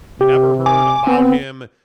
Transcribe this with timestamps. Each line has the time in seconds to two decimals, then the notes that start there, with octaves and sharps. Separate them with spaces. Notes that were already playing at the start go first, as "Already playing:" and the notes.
0.21 C3 G4
0.66 G#5 D6
1.07 B3 C4